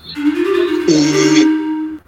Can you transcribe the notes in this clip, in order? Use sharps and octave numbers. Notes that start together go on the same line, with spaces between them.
D4
D#4
F4
G4
F4
D#4
D#4
D4
D#4
G4
D#4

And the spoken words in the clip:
Y